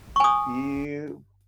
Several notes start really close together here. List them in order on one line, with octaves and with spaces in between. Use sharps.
C#6 G#5 D#6